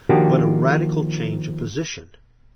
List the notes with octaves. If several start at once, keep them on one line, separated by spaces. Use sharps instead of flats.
D#3 F3 A#3 D4 F#4 G4